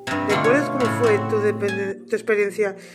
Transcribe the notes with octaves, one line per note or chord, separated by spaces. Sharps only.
G2 C3
B2 D3 A3 C4 D4 F4
C#5
A2 C#3
C4 F#4
G#5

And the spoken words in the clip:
¿Recuerdas cómo fue tu, experiencia